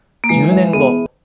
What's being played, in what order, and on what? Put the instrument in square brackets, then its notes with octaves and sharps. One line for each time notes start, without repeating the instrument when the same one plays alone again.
[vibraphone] A#3
[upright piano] E3 [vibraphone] G#3
[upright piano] E4
[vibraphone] B3 [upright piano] G#4